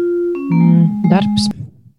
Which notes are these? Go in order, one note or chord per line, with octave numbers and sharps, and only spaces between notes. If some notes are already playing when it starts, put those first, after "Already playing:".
Already playing: F4
C#4
A#3
G#3
G#3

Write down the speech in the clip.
Mm, darbs.